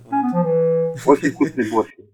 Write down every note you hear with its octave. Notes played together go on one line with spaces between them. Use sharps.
C#4
B3
F3
E3